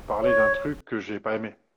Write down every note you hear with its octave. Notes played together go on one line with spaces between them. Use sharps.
C#5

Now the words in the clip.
parler d'un truc que j'ai pas aimé.